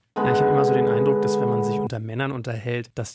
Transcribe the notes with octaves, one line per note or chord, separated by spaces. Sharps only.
D3 G#3 B3